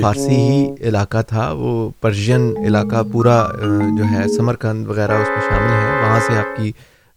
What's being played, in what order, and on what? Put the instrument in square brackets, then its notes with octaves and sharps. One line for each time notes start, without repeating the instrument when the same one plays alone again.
[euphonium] C#3
[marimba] A4
G#3
A#2
D#6
D6
D#4
A3
A#3
G#4
[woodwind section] C#4 G#4 A4 B4 C5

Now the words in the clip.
فارسی ہی علاقہ تھا۔ وہ پرشین علاقہ پورا جو ہے سمرکند وغیرہ اس میں شامل ہیں۔ وہاں سے آپ کی